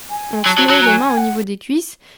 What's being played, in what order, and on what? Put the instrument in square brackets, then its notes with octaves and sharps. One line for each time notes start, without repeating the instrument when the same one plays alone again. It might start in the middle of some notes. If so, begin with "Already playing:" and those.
[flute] G#5
[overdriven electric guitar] F#3 [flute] A5
[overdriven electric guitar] F#3
F#3
[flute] A#5
G#5
F#5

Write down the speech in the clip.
On se met les mains au niveau des cuisses